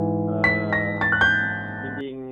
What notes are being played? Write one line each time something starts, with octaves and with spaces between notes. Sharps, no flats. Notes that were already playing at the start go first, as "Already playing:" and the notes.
Already playing: G#2 E3
B6
A#6
A6
F#6
G6